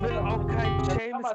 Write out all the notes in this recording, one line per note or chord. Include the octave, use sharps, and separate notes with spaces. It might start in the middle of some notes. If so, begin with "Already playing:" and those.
Already playing: G1 G4
F4
F2 C3
G#4
G1 G4
G4
C3 G#4